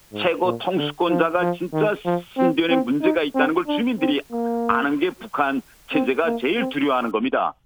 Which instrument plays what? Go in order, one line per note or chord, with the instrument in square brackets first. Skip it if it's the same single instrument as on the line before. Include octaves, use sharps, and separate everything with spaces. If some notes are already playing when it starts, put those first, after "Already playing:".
[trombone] G#2
A#2
D3
F3
F3
D#3
F3
C4
C4
D#4
C4
D4
C4
A#3
C4
A#3
C4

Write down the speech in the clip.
최고 통수권자가 진짜 신변에 문제가 있다는 걸 주민들이 아는 게 북한 체제가 제일 두려워하는 겁니다.